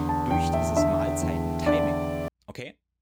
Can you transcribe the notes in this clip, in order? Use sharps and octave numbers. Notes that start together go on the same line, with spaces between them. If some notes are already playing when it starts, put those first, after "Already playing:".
Already playing: E2 D3
A5
E2 G5
E5
D3 E5
E2
D3 D5